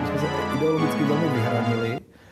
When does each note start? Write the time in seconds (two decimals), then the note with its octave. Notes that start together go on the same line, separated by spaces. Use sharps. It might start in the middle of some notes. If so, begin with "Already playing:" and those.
Already playing: F2 D3 G#3 D4
0.19 B5
0.48 D6
0.76 A2 G#3 B3 C#6
1.04 B5
1.33 F5
1.62 F5